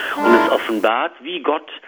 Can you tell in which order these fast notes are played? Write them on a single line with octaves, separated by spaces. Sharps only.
D4 G#3 A#4 F4 E4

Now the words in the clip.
Und es offenbart, wie Gott